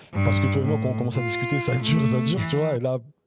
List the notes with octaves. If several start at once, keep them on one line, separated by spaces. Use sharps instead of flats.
G2
A2
F4
A3
E3